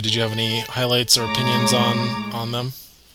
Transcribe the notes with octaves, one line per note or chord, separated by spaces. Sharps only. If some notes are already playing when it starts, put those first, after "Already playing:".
A4
A2 G#3 C#5 A#5 D6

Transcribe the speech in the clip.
Did you have any highlights or opinions on on them?